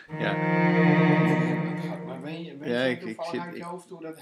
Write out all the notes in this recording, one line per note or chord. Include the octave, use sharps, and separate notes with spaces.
D#3 F3